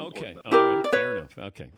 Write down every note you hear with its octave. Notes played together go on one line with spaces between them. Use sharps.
E4 G4 A#4
D5
B4 C#5